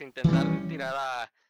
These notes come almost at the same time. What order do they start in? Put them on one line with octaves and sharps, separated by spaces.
E3 G3 C#4